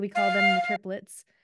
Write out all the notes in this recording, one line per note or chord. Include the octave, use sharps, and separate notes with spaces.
F5